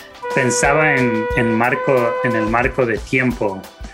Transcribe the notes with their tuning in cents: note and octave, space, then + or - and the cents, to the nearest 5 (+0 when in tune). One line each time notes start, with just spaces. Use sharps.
B4 -20
B4 +40